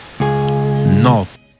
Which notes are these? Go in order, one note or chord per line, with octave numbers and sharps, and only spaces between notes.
C#2 G#4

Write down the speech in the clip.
No,